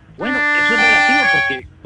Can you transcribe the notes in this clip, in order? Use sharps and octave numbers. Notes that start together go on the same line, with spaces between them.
D4
G5
C#5